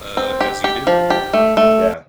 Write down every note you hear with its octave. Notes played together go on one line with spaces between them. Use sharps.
C4
G4
G4
F3
G4
A3
A3